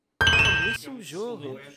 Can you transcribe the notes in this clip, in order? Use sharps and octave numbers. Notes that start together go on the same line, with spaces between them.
G6
F#7
D#7
E7
F#7